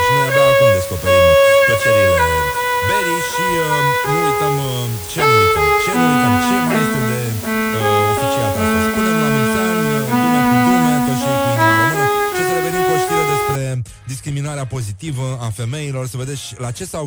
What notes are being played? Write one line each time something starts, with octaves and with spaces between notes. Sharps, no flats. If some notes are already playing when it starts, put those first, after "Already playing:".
Already playing: B4
C#5
C#5
C#5
B4
B4
B4
B4
G#4
A4
G#4
B3
A3
A3
G#4
C#4
A3
A3
B3
C#4
E4
G#4
F#4
F#4
G#4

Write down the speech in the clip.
Și noi abia acum descoperim plăcerile berii și uh, nu uităm, uh, ce nu uităm, ce nu uităm, ce mai este de uh, oficiat asta. Spunem la mulți ani, uh, dume cu dume, toți cei cu inima română și o să revenim cu o știre despre discriminarea pozitivă a femeilor, să vedeți la ce s-au